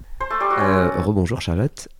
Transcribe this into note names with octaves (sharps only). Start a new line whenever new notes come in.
C5
A3
G3
F#4
C#4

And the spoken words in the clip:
Euh, Rebonjour Charlotte.